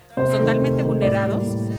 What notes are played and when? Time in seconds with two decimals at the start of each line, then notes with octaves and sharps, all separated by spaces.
0.17 C3 C5
0.39 D#3 A3
0.60 C3
0.82 D#3 A3
1.02 A2 D5
1.24 G3 A#3
1.45 A2